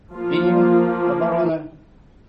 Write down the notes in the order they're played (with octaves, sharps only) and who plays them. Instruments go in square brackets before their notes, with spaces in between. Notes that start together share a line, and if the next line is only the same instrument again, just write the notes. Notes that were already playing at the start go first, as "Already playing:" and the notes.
[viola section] F3 A#3 F4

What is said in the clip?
линию обороны